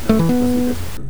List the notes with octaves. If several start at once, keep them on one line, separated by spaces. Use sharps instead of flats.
A3
E3
B3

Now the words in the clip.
La Basílica de San Pedro.